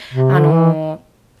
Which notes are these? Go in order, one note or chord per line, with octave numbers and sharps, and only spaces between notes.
C3
D3
E3